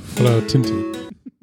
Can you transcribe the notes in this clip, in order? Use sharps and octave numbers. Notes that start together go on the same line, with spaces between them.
G#3
A2 A3
F#3
B3